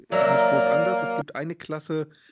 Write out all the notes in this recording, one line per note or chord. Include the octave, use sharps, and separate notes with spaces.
F#3 A#3 D5 E5 A#5